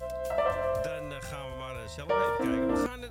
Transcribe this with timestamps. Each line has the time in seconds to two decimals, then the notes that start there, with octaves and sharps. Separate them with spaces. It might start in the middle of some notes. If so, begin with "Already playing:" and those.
Already playing: C5 E5
0.30 E5
0.38 D5
0.45 C5 E5
2.09 A#4 D5
2.39 C4 E4
2.69 A#3 D4